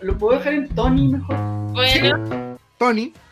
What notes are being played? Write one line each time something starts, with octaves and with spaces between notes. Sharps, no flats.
G#3
F#3
E3
E3
C#3
F#2
G#2
A2
B2
A2
B2